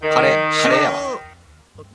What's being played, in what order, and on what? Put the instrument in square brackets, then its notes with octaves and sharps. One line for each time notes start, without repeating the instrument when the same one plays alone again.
[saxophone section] D#3